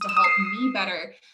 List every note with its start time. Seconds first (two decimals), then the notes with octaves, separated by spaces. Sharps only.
0.01 D#6
0.09 E7
0.17 D#6
0.24 C7